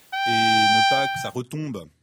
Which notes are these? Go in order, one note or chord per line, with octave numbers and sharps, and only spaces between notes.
G5